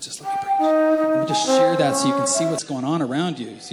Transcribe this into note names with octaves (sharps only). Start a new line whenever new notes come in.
G5
D#4
D#4
G#5
C4
C#4
E5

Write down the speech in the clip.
Just let me preach. Let me just shear that so you can see what's going on around you, so